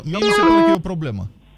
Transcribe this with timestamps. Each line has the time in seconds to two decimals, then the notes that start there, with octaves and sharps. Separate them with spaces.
0.22 G#4
0.43 E4